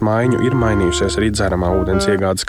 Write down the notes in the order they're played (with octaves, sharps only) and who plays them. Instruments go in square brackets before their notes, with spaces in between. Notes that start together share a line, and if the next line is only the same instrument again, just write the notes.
[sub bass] A2 [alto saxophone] F4
[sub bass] D2
[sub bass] C#2 [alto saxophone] D#4
[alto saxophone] G3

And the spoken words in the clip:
maiņu ir mainījusies arī dzeramā ūdens iegādes